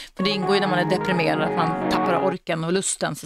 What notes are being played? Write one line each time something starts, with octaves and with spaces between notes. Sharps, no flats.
D#3 C#5
G#4
G#3 F#4
G#4
D#3 G#5
A#5
G#3
A#4
C#3 G#4
D#4
F#3 A#3 G#4
G#4
C#3 F#4
C#4
F#3 A#3 D#4
F#4
C#3 G#4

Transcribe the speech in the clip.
För det ingår ju när man är deprimerad att man tappar orken och lusten så